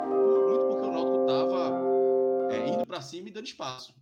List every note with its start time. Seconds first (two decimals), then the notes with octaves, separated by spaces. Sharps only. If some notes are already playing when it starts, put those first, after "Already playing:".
Already playing: C3 D#3 C4 D#4 F4 G4
0.11 D#5
0.24 D5
0.35 C5
0.79 C3 F3
1.65 C3 F3 F5
2.39 F5
2.51 A#2 F3 D#5